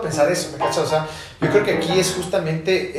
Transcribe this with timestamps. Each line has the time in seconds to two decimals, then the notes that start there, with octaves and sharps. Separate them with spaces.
0.13 D#3
0.60 E4 G4 G#5 A#5 C6
0.90 A#5
1.42 C3 D4 D#4 F4
1.72 D#3 E3 G3 A4 C#5
1.88 D#2 C#5